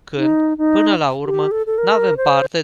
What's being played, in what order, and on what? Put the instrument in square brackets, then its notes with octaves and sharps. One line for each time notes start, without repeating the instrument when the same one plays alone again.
[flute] D#4
D#4
G4
A4
A4
A#4
C5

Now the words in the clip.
când, până la urmă, n-avem parte